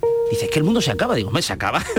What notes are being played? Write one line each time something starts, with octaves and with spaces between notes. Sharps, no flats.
A#4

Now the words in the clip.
Dice, es que el mundo se acaba. Digo, me se acaba.